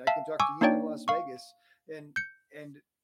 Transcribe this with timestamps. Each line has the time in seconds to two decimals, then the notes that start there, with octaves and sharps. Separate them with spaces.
0.07 E5 F5 A5
0.40 G#5 C#6 D6 E6
0.61 A#3 D4 D#4 C#5 D5 G5
1.08 F5 C#6
2.16 G6 C#7